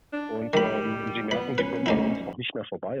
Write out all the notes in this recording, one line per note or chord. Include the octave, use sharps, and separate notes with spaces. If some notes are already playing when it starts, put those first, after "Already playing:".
D4
D#3 G3 B5
B3 B5
C#4 B4
D2 D#4 E4